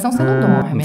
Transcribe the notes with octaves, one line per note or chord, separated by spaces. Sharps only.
C3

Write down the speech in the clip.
Senão você não dorme, né?